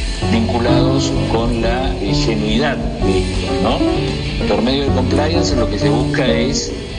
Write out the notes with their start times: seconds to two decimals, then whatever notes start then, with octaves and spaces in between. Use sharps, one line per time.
0.22 F#2 F#4
0.68 C#3 E4
1.15 G1
1.62 F#3
2.08 D3
2.55 A#3
3.02 F#2 F#4
3.47 C#4 G4
3.80 E4
3.87 F#4
3.94 D3 G4
4.41 A#3 A#4
4.88 F#2 F#4
5.11 E4
5.34 D4 F#4
5.57 D5
5.81 D3 D5
6.27 A#3 C#5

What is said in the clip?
vinculados con la genuidad de esto, ¿no? Por medio del compliance lo que se busca es